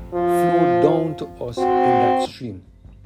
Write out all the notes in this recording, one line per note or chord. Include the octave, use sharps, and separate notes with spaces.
F3
C4 F#4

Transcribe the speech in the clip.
flow down to us in that stream.